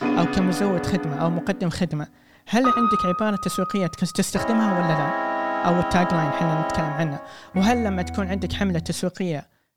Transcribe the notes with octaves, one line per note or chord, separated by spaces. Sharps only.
C#3 B3 D4 D#7
D#6
G#3 C4 C#4 E4 C#5 D#5
E2 F#5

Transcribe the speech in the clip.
أو كمزود خدمة أو مقدم خدمة هل عندك عبارة تسويقية تستخدمها ولا لا؟ أو ال tagline إحنا نتكلم عنه وهل لما تكون عندك حملة تسويقية